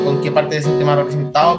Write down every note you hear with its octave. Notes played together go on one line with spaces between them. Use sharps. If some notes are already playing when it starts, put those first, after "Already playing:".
Already playing: E2 B2 F#3 A3 C#4
B2 F#3 C#4
D3 F#3 A3